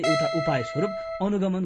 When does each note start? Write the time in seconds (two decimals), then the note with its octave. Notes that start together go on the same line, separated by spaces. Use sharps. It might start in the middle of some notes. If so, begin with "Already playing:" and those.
0.04 E5 C7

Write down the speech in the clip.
एउटा उपाय स्वरूप अनुगमन